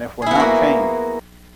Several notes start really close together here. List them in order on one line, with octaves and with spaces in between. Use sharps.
G#4 E4 B3 F#4 A#3